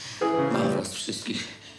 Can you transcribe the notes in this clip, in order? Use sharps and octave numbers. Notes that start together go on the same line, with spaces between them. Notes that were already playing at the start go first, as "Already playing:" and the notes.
E3 G#4
C#3
G3